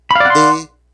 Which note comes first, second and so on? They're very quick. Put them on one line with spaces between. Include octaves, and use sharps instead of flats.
B5 F5 D5 F#5 C6